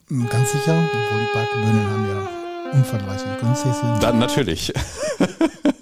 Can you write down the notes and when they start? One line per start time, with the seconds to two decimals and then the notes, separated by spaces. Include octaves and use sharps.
0.24 G#4
1.85 G4
2.26 F4
2.66 C4
3.07 C4
3.47 D4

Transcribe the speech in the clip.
Ganz sicher, obwohl die Parkgebühren in Hamm ja unvergleichlich günstig sind. Dann natürlich.